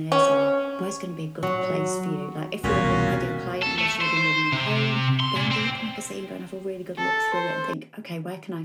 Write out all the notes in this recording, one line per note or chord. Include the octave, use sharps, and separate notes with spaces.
C#4
F#3
E1 C2 A#2 A#3 C#4 F#4
A4
A3
C5
C5
C3
C6
A#2
C4
A4
C5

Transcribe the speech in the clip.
ears are, where's going to be a good place for you? Like if your ideal client loves reading Woman and Home, go and read the magazine, go and have a really good look through it and think, okay, where can I